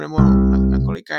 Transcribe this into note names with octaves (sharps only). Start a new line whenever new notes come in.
C2